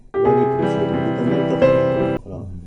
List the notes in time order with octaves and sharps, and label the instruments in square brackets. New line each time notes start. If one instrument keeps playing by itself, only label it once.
[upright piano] G4
[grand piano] C3 [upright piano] G#4
[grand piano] E3 G3
C3
E3 G3
[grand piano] C3 [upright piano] C5
[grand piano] E3 G3